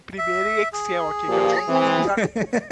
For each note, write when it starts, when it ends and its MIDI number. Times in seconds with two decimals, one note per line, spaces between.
0.18 0.68 76
0.73 2.09 68
1.28 1.53 46
1.28 1.53 53
1.28 1.53 67
1.68 2.01 52
1.68 2.01 60